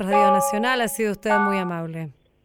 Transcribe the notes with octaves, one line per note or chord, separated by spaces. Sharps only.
C#5 G#5 D6
F#5 A5 D6 F#6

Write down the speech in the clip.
Radio Nacional. Ha sido usted muy amable.